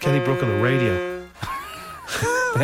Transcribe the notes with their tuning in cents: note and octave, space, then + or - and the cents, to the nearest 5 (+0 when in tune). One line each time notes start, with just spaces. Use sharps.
F3 +45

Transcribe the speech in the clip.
Kelly Brook on the radio?" they